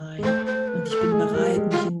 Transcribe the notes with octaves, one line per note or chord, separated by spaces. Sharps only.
G#3
A3 C5
C5
B4
A#4
A4
A3
G#3 G#4
G3 A#4
G#3
F4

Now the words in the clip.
rein. Und ich bin bereit, mich in